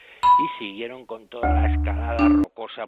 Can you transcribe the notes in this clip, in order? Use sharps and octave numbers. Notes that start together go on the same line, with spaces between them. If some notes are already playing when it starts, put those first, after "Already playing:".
B5
D2
D4